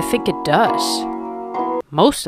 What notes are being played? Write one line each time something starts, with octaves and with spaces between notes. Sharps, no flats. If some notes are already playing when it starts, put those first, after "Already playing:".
Already playing: F#3 A#3 C#4 E4 B5
F#3 A#3 C#4 E4
F#3 B3 E4 C6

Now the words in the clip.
think it does most